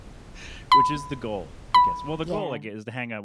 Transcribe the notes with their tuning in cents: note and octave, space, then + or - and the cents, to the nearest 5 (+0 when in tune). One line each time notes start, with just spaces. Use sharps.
B5 +25
B5 +0